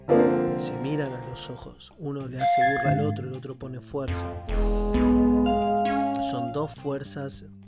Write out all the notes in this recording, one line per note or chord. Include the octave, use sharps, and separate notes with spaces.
D3 F3 A#3 C4 D4
F5
G#6 A6 C7
G#2 D3
F2
E1 G#3
B1 B3
F5
C#4